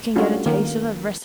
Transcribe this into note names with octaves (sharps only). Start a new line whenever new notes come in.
G3 A3 C#4 D4 F4 F#4
D#3 A#3